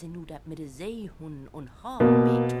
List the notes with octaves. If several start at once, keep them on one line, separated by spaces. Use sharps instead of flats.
B2 A#3